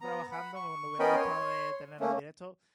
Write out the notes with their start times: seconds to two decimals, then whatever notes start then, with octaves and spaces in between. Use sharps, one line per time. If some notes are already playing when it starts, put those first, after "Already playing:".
0.01 B3 A#5
0.32 F#5 B5
0.56 C#6
0.99 B3 C#4 A#4 D#5 G5 B5
1.16 C#5 C6
2.00 A3 A#3 C#4